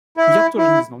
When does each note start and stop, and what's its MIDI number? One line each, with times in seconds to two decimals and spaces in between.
0.17 0.47 64
0.58 0.79 64